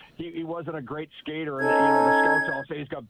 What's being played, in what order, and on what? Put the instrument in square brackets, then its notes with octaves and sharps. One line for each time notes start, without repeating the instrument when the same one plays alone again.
[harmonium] C#4 D#4 A4 [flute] G#6